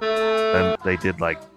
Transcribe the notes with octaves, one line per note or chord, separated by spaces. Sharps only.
A3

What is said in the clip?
and they did like